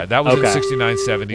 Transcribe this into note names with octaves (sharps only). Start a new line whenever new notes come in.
G4